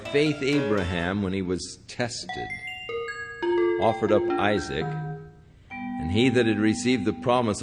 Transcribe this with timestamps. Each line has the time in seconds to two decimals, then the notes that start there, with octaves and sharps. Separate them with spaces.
0.05 E4
0.26 F5
0.53 C#3
0.78 A4
2.29 F#5
2.50 C7
2.67 F7
2.89 A#4
3.08 G#6
3.42 F4
3.58 A4
3.82 G5
4.09 F4
4.30 D4
4.57 G6
4.81 D#3
5.70 G3 B3 G5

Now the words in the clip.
faith, Abraham, when he was tested, offered up Isaac, and he that had received the promise